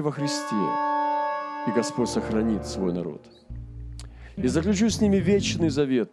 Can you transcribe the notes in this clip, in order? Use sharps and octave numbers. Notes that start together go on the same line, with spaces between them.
D4 C#5
D2 A#2
A#1
E2 F3 G3
F2 D3
A2 C#3 E3 F3
A1 G#2 A3 C4